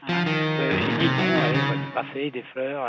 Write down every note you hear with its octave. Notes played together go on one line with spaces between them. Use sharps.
F3
D#3
F#2
A2
A#2
C3
F#3
D#3
C#3